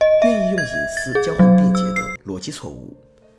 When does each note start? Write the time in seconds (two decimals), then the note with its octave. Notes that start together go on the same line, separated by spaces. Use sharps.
0.01 D#5
0.22 E5
0.58 G#6
0.97 A6
1.15 G#4
1.39 F#3
1.75 E6
1.96 C7